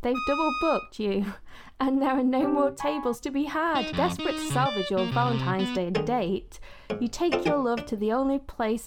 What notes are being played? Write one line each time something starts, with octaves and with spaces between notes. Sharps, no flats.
D#6
C4 C#4 G4
G#5 B5 C#6
D#4
F2
D#4
C#3
D5
A#3
C3
C3
B3
D3 D#3 G#3 D#4
G#2
C4 D4 D#4 F4 A4
G4 A#4 G5 G#5
D4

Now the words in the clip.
They've double booked you, and there are no more tables to be had. Desperate to salvage your Valentine's Day date, you take your love to the only place